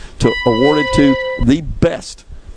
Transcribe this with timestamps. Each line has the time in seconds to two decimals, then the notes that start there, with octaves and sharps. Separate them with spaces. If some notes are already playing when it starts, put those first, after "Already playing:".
0.24 B5
0.57 C5